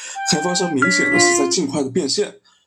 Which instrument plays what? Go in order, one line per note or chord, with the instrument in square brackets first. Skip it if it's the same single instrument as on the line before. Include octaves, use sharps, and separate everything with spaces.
[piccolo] G5
[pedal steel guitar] D4 C#5 F6 [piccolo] B6
[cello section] F4